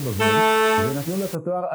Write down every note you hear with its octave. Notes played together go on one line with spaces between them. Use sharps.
A3 A4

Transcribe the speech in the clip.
בבל, ונתנו לו את התואר